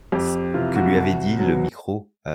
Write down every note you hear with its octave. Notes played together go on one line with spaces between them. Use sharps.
F2 G4
C3 E3 F4
F#4
C2
B2 F#3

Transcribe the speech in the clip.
ce que lui avait dit le micro